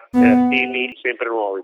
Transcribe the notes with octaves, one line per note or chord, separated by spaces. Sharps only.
B3